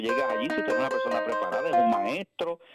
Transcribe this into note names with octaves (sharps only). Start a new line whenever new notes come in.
C5
D#4
D#4
C5
C5
D#4
C5
C5
F4
C6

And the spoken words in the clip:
llegas allí, si tú eres una persona preparada, es un maestro,